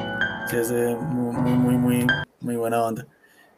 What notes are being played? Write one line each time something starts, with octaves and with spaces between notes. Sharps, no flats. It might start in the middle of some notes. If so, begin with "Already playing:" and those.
Already playing: B1 A2 E3 F#6
G6
G1 F2 D3
G6